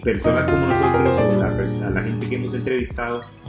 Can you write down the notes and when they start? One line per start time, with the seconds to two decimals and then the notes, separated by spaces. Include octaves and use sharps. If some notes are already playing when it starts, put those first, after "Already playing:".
0.24 F2 C3 F3 C4 D#4
0.48 F4
0.70 F2 C3 F3 C4 G4
0.83 G#4
0.94 A#4
1.05 C5
1.18 A#2 G3 D4 G#4 D5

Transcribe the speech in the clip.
personas como nosotros o la, a la gente que hemos entrevistado,